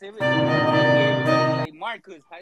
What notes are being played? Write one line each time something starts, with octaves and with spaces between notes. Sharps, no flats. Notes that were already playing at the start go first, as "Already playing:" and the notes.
A2 C3 D5
D#3
A#2 D3
D#5
C3 D#3
D#5
C3 D#3 D5
C3 D#3 D#5